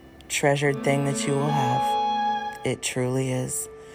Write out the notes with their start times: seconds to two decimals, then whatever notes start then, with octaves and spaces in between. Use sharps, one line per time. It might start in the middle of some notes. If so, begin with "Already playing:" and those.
0.69 A3 B3 C#5
1.49 G#5